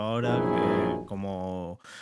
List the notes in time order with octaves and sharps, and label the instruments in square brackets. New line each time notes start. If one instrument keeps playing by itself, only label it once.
[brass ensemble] A#1 F#2 D#3 E4 G#4 G#5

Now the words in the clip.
ahora, eh, como